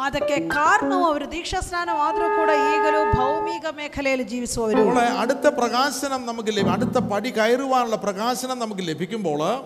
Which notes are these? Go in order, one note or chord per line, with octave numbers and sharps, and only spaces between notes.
D5
E3
G6
B5
C#4
A5
G#4
C4 B4 A5
D#2 A#2 F3 G3 A3 B3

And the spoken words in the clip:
ಅದಕ್ಕೆ ಕಾರಣವು ಅವರು ದೀಕ್ಷಾ ಸ್ನಾನವಾದರೂ ಕೂಡ ಈಗಲೂ ಭೌಮಿಕ ಮೇಖಲೆಯಲ್ಲಿ ಜೀವಿಸುವವರು അപ്പോൾ അടുത്ത പ്രകാശനം നമുക്ക് ലഭി അടുത്ത പടി കയറുവാനുള്ള പ്രകാശനം നമുക്ക് ലഭിക്കുമ്പോൾ